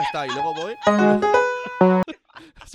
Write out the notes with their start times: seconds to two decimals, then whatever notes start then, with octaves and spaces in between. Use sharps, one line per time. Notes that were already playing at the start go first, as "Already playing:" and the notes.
Already playing: G#5
0.39 G#5
0.87 G#3 D#5
0.99 F#4
1.22 G#4
1.34 B4
1.81 F#3